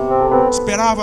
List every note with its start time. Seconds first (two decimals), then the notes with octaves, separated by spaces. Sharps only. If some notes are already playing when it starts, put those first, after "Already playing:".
Already playing: C3 B3 B4
0.09 C4
0.20 A4
0.31 B3 C4 B4